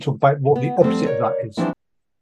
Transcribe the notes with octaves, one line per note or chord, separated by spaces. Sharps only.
B3
F3 G3 A3 C4 A4
A#4 C#5 D5
E3 F3 G3 C4 D4 E4